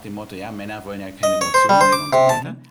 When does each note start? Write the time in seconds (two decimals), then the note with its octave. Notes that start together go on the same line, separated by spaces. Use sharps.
1.23 D#5
1.41 C#5
1.54 C5
1.69 G3
1.81 C5
1.92 D6
2.13 C3
2.29 A5